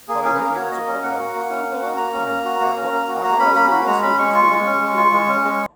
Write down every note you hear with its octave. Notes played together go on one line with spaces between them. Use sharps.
A#3 G#4
C#4 G#4
B4
A#3 A#4
F#4 C#5
A#3 D#5
C#4
A#3 F#5
F#4
A#3
C#4
A#3
F#4
A#3 A#5
C#4
A#3
F#4
A#3
C#4
A#3
F#4
A#3 A#5
C#4 B5
A#3 B5
F#4 B5
G#3 A#5
C#4 B5
G#3 C#6
F4 C#6
G#3
C#4
G#3
F4
G#3
C#4
G#3